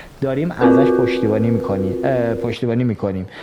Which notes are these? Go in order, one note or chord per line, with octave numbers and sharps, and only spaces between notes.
C4 F4 F#4 A#4 B4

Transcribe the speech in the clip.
داریم ازش پشتیبانی می‌کنیم پشتیبانی می‌کنیم.